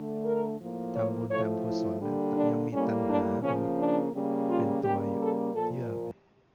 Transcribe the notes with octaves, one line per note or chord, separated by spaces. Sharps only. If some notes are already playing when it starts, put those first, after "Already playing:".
Already playing: D3 A3
A#4
A2 F3 A#3
C#5
A2 F3 A3 C#5
E4
D3 G3 A#3
D4
A2 G3 A#3 C#4
D4
C#3 F3 A#3 C#4
D4
C#3 G3 A#3
F4
C#3 G3 A#3 G4
A4
A#2 F3 A#3 A4